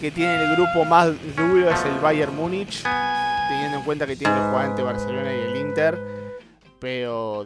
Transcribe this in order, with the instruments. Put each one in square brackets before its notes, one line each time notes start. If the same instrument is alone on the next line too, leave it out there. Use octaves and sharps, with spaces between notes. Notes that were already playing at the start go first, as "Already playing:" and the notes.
[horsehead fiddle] F5
[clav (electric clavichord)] C#4
B2 F3 A3
[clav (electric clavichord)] B3 [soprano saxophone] G#5
[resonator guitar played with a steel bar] G#2 [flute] B4